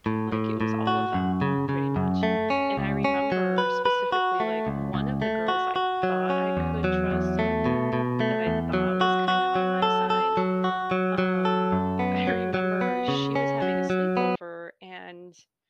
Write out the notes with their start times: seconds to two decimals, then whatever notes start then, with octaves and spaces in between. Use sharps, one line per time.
0.06 A2
0.32 A2
0.61 A2
0.87 F#4
1.14 F#2
1.41 C#3
1.69 C#3
1.96 F#2
2.23 A3
2.50 C#4
2.77 C#2
3.04 C#4
3.32 F#3
3.58 B4
3.86 B4
4.12 F#4
4.40 A3
4.67 C#2
4.94 C#2
5.22 A3
5.48 F#4
5.76 F#4
6.03 F#3
6.30 C#4
6.57 E2
6.84 F#3
7.11 E2
7.39 A3
7.66 B2
7.93 B2
8.20 A3
8.47 E2
8.73 F#3
9.01 F#4
9.28 F#4
9.56 F#3
9.82 A4
10.10 A4
10.37 F#3
10.64 F#4
10.91 F#3
11.18 F#3
11.45 A4
11.72 F#2
11.99 B3
12.27 F#3
12.54 F#3
12.81 B3
13.08 C#3
13.35 C#4
13.62 F#3
13.90 F#3
14.17 B3